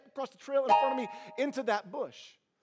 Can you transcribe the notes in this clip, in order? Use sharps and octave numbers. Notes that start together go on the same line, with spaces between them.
D#5 G#5 A#5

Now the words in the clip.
across the trail in front of me into that bush.